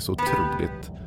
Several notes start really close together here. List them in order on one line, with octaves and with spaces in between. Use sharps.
B3 B4 G4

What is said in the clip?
så otroligt